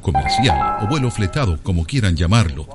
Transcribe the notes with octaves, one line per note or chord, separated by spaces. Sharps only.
G5
C7
G5
G#5
E6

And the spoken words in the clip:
comercial o vuelo fletado, como quieran llamarlo.